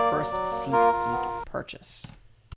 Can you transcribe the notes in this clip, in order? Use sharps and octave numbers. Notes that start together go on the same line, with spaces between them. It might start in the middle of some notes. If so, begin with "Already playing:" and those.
Already playing: A#3 D5
F#3
F#3
A#3
F4 A#4
F4
B3